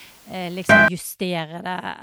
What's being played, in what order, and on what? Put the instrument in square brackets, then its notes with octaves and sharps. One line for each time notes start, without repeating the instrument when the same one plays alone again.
[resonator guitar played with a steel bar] G#3 E5 [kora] G5